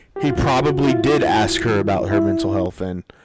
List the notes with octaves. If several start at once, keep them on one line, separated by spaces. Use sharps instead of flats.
G4
F#4
F#2 F4
F#4
D#3 F#3
E4
F4
F#2
D#3 F#3
F2 E4